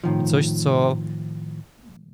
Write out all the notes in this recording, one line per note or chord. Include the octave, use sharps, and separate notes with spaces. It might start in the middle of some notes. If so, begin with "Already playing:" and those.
A2 D#3 F3